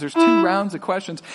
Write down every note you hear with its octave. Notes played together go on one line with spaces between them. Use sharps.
E4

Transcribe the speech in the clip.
There's two rounds of questions.